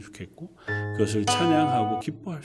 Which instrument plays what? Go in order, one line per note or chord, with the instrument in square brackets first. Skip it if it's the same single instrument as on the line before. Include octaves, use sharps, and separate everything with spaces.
[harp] G#2 A6
[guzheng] B3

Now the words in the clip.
좋겠고 그것을 찬양하고 기뻐할